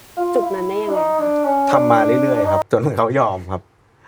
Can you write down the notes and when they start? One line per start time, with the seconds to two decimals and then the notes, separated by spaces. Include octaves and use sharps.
0.17 F4
0.43 E4
0.88 D4
0.94 D#4
1.19 D4
1.44 C#4
1.70 D4
2.36 D4
2.45 D#4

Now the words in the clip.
จุดนั้นได้ยังไงอะคะทำมาเรื่อยๆครับ จนเขายอมครับ